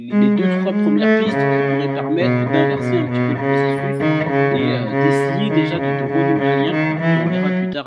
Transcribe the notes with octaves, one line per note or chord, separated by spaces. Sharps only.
G#3
F#3
G#3
A3
C#3
B2
C#3
B2
B2
C#3
D#3
C#3
B2
C#3
D#3
C#3
C#3
C#3
D#3
E3
F#3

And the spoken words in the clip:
les, deux, trois premières pistes qui pourraient permettre d'inverser un petit peu le processus et euh, d'essayer déjà de, de renouer un lien puis on verra plus tard